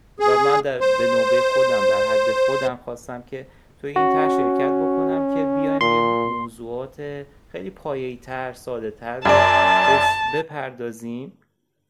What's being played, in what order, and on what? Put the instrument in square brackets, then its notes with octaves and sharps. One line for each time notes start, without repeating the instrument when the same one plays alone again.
[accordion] G#4
C5
[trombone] C#4 [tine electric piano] F#4
[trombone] A#2 [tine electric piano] C6
[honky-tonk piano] F#2 D5 [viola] A5